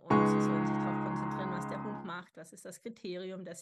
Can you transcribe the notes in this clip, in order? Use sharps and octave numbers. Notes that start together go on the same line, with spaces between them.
C#2 G#3 D#4 G#4 B4 C#6